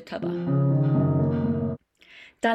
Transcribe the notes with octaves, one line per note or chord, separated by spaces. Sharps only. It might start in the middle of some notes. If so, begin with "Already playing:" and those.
F3
C#3
D#3
F#2
A#3
A2